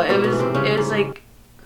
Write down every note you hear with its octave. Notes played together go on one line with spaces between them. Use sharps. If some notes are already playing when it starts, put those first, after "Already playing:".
Already playing: A2
G#2 B2 B3
B2 B3
E3
C3 C4
C#3 G3 C#4
G#2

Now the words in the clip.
It was it was like